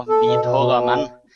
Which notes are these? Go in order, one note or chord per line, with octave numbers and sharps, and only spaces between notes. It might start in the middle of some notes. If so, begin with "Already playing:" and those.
A4
B2
B2
B2
B2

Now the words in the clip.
hvithåra menn.